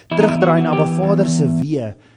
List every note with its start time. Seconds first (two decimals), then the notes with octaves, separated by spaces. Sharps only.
0.11 E2 E4
0.20 D#4
0.28 E4
0.42 F#4
0.57 E3
0.73 G4
1.03 E2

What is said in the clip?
terugdraai na Abba Vader se weë,